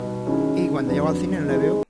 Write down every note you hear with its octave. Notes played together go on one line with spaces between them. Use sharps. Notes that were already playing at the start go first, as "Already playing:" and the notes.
Already playing: B2 G3 B3 D#4 F#4
D#3 G#3 C#4 E4
F2 D3 F#3 B3 D4
D#3 G#3 C4 E4 G#4